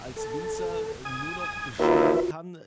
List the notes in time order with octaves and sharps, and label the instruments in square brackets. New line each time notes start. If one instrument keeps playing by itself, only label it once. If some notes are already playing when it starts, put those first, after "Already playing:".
[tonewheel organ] A4
G#5 D#6
[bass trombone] D#2 [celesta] F4 F#4 [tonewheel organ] A#4 B4 E5